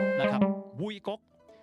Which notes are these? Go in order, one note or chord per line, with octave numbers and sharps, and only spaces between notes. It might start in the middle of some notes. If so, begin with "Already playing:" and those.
Already playing: G3 G#3 C5
G#3
G3